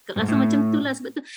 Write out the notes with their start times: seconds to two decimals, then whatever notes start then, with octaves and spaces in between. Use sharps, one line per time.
0.16 G2
0.22 G#2
0.28 A2